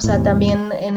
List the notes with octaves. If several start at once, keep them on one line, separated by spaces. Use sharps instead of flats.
E2 A2 C3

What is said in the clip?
sea, también en